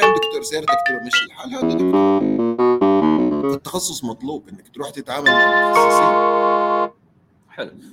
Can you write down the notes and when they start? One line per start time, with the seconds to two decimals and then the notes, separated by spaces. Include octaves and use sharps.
0.02 A4 G#5 C#6 A6
0.23 F7
0.68 F5 D#6
0.86 A6
1.13 F6 B6 E7 F#7 G7
1.61 E2
1.79 F#2
1.93 G2
2.20 G#1
2.38 A#2
2.58 B2
2.81 G2
3.01 D#2
3.18 B1
3.31 D2
3.43 C#3
5.26 G#3 F4 A6
5.76 A#4 C#6